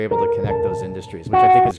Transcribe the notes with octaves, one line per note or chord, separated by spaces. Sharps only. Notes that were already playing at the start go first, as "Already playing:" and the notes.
A#4
A5
F#4